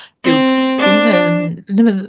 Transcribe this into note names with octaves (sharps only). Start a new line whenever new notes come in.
C4
D4